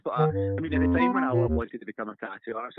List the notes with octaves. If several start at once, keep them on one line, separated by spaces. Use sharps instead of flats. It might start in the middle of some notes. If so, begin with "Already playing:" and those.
D#3
G2
F2
B3
C4
A#2
D#2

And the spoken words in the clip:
But uh, I mean, at the time when I wanted to become a tattoo artist,